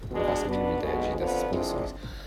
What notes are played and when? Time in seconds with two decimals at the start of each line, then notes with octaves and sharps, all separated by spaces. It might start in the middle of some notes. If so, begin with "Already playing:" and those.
0.11 B2 G#3 D4
0.46 B2 B3 D4
0.80 B1 B2 G#3
1.15 F2 D3 F3 B3
1.50 C2 C3 F3 G#3 D4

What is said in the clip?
não faço a mínima ideia de, dessas posições.